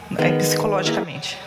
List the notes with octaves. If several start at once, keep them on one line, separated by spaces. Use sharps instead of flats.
D#3 G#3 B3
A#3 E4 G#4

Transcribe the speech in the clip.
é, psicologicamente.